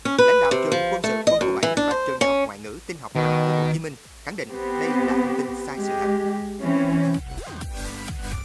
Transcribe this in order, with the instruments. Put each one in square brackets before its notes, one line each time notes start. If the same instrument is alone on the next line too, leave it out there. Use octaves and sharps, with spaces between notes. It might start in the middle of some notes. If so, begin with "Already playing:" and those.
[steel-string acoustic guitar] C#4
B4
C3
F3
A3
D#5
F#2
E3
D4
C5
C#4
[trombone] B2 [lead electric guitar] D#3
[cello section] B3 C4 G4
G#3 G4
E3 C4 C#4